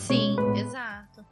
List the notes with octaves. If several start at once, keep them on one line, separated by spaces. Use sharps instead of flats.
B2 G#3 C#4 C#5
A2 G#3 B3 B4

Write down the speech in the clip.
Sim, exato.